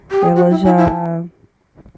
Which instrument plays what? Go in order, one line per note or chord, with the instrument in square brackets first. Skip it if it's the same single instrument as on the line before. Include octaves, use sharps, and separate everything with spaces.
[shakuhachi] G4
[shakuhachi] G#4 [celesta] G5
[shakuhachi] F#4
E4
[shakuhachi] E4 [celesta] G#5
[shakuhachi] E4
[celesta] A5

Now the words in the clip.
ela já